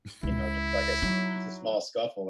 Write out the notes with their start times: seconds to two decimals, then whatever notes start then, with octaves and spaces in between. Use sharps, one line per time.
0.23 C#2 E4
1.02 F#3 D#4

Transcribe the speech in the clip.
you know, just like a just a small scuffle.